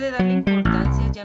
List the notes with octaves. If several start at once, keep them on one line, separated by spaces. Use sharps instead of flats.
F#3
G3
A1
C2